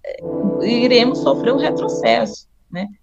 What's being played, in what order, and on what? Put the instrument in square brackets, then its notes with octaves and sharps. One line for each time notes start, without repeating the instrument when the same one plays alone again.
[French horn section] F2 D3 E3 B4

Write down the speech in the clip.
iremos sofrer um retrocesso, né?